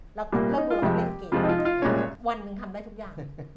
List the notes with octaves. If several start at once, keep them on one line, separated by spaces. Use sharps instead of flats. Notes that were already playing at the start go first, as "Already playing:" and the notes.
C2 A#2 G3 A#3
D#4
F4
F2 C3 F3 G#3 C4 G4
F2 C3 F3 G#3 C4 F4
D#4
F4
D#4
F4
C2 A#2 G#3 C#4 C#5